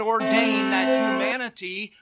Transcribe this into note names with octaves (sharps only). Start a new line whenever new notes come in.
A3 C4
C5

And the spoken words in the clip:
ordain that humanity